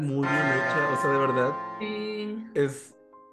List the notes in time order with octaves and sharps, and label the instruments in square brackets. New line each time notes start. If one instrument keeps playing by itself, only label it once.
[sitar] A2 F3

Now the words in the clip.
muy bien hecha. O sea, de verdad, Sí. es